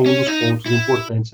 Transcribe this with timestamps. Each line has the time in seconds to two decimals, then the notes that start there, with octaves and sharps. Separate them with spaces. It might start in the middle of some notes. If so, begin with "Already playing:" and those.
0.06 C#4
0.27 D#4
0.66 E4